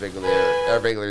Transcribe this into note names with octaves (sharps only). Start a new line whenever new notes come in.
B4 G#5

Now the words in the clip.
regular uh, regular.